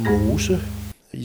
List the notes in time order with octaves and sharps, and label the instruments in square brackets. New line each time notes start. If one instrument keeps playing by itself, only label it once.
[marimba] D2 G2 G#3 G#4 A#6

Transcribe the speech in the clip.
Mose i